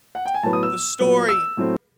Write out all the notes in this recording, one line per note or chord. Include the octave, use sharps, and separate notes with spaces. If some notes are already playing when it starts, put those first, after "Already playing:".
F#5
G5
G#5
A2 F#3 B3 A5
D#6
E6
A#2 F#3 B3
E6
A2 F#3 A3 C4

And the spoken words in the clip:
The story